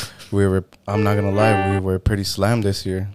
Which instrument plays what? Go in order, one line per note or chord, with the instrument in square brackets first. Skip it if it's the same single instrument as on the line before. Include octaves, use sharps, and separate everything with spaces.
[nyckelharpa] A4
D4 G4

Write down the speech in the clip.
we were. I'm not gonna lie, we were pretty slammed this year.